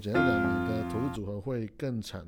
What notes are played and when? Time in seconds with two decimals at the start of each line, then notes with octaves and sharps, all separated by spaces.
0.14 F2 F4
0.44 F2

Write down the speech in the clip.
简单讲，你的投资组合会更惨。